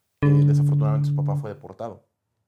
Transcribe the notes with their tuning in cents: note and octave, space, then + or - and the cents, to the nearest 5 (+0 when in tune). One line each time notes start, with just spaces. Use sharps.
D3 -30